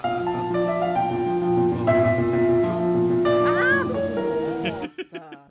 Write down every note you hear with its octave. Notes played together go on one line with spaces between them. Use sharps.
A#2 F5
F3
A5
A#2
F3 D5
F3 E5
F3 F5
A#2 G5
A#2
F3
F3
A#2
A#2
A#2 E5
A#2
A#2
A#2
A#2
F3
F3
A#2
A#2
A#2 D5
F3
F3
A2
A2
C#5
A2
E3 A#4
E3
E3
A2